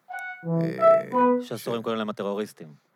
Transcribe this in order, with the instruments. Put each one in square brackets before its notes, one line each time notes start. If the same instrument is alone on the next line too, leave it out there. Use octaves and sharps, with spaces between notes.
[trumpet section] F#5
[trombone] E3
[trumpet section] E5
[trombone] B3 [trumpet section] B4